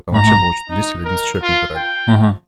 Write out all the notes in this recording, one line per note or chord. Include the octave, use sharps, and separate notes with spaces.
A#5
D#4
A#4
F4
G5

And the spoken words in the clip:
Там вообще Ага. было что 10 или 11 человек набирали Ага.